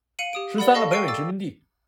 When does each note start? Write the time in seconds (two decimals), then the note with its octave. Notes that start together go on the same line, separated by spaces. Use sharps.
0.19 F5 C#7 D#7 F#7
0.33 G4 D#6 D7
0.58 A#4 D5 F#5 B5
0.74 A4 D#5 F5 A5 C#6 A#6
0.91 G5 C#6 E6 C7 D7 D#7
1.08 D6 E6 A6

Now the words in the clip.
十三个北美殖民地